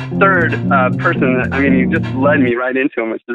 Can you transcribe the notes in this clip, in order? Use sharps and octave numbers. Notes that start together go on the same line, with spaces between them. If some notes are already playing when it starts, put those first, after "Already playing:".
Already playing: C3
F3 C4
A#2
F#3 C#4
C3
F3 A#3
F2
D#3 F#3 A#3
A#2
F3 C4